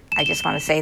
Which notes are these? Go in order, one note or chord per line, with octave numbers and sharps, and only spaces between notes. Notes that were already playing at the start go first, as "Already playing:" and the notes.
E7
G7
E7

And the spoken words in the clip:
I just want to say